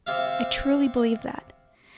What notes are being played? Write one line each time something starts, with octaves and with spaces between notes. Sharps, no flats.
C3 E5 F5